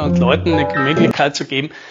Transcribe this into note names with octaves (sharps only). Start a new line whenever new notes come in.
F2 F3
F#2
B4 D5 G#5
D#6 E6 G6 A6 A#6
C3 F#3 G3 A3 A#3 C#4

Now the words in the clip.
und Leuten eine Möglichkeit zu geben,